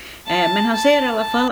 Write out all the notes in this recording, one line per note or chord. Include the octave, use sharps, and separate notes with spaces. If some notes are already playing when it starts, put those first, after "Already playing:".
A5
A5
A5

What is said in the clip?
Eh, men han säger i alla fall